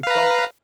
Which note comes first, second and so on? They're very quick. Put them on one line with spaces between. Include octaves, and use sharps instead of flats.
F5 B4 A#5